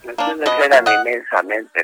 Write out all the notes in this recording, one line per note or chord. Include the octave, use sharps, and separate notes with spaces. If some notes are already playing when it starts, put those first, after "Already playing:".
A#3 D4
B2 B4 D#5
F#3 A#3
D#5 F#5